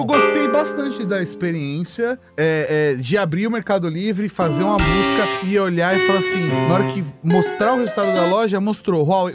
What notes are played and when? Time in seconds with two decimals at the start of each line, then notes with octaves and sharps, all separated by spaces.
0.12 G#3 D4 G4 C5
4.42 D4 E4
4.79 C#4 E4 G4 C5 E5 A#5 F6
5.91 F#4
6.48 C3
7.30 G#4
7.46 F#4
7.60 C5
7.87 D#5
8.03 E5
8.16 E4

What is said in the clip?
eu gostei bastante da experiência é, é, de abrir o Mercado Livre, fazer uma busca e olhar e falar assim: na hora que mostrar o resultado da loja, mostrou Huawei.